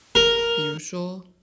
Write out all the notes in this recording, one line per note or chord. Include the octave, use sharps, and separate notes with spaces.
A#4